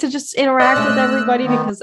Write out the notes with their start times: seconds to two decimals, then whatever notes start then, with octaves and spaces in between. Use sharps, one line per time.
0.60 C5 D5 D#5 E6 F#6
0.76 A3 C#4
1.44 D#3 B3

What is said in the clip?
to just interact with everybody because